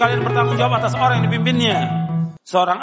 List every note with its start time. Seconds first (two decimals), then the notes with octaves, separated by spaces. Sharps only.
0.03 B2 A4
0.12 G#4
0.21 B2 F#4
0.30 G#4
0.41 B2
0.51 C#5
0.59 B2 D#5
0.78 B2 E5
0.96 B2 E5
1.15 E3
1.34 E3
1.52 A2
1.70 E3 F#5
1.90 E3
2.09 E3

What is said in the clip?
kalian bertanggung jawab atas orang yang dipimpinnya. Seorang